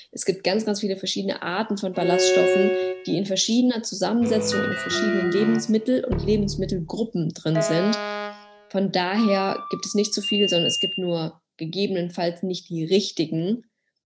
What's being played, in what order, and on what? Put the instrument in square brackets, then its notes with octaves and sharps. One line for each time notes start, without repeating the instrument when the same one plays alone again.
[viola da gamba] F#4 C#5
[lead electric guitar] G#2 E3 [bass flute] B4
[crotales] D#6 F#6 A#6
[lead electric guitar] C5 E5 [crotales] B6
[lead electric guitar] F#2 E5 [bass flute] G3 [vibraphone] F4 [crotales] D#6 A#6
[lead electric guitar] D3 A3
[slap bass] D1
[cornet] G#3 [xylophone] E5
[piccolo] D6
F7